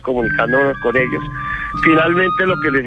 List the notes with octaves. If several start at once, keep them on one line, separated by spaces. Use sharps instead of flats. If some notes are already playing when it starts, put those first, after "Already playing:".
C3 D#3 G3 D4 G6
G#6
D6
C3 D#3 G3 D4 C6
D6
C3 D#3 G3 D4 D#6
D#6
C3 D#3 G3 D4 F6